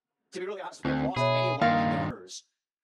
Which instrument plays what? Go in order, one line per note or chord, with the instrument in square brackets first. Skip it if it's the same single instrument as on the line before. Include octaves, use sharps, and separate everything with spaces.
[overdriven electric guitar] D2 [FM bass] C4
[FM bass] B2 [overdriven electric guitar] G#4 [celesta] C#5 E5 B5
[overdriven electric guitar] G2 D#3 [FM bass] A#3 [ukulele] F5 [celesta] C6 A6 A#6